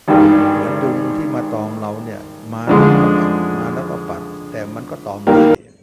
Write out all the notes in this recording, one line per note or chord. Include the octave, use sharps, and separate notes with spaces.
G#1 G2 D#3 G3
F2 D3 G#3
D#3 G3 A#3